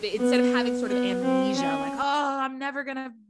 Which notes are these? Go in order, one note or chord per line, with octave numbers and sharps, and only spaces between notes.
B3
B3
C4
C#4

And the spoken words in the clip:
But instead of having sort of amnesia, like, oh, I'm never going to